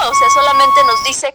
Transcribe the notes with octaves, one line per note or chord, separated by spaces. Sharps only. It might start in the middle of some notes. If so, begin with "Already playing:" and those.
C#6